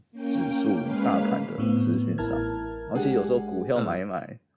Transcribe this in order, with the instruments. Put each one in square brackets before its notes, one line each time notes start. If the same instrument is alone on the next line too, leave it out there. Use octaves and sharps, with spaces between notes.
[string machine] A#3 C#4 G5
G#3 A#3 C#4 B4 F5
[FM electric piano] A2 B3 C4
A1 E4 A#4 A5 F6 G#6
G#3 D4 G4 G#4 F#5 G#5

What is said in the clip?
指数大盘的资讯上，然后其实有时候股票买一买，嗯、